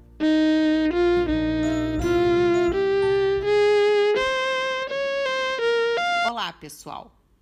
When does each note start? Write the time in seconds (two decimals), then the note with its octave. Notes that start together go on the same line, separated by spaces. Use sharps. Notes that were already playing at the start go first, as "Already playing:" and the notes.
0.21 D#4
0.93 F4
1.29 D#4
2.01 F4
2.74 G4
3.45 G#4
4.17 C5
4.90 C#5
5.25 C5
5.61 A#4
5.97 F5